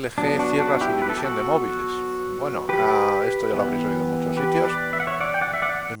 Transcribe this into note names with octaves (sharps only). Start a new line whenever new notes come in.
F#3 B3 D4
D4 F#4
D4 F#4
E4 G4
B4
A4
G4
F#4 A4
G4 B4
E3 B3
G4 B4
B4 D5
E5
F#5
C#5 E5
D5 F#5
G5
D5 F#5
E5
D5 F#5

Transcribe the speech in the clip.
LG cierra su división de móviles. Bueno, esto ya lo habréis oído en muchos sitios. En